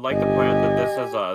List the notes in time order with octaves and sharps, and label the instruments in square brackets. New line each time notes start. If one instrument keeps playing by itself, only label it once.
[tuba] G1 [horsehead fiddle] G4 G#5 [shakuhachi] D#5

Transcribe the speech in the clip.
like to point out that this is uh